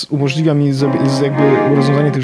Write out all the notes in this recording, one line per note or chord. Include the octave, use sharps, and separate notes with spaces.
F3
C#3 E3 C4 C#4 D#4
D#3 A#3 D#4 F4 G4 G#4
F3 G#3 A#3 C#4 F4 G4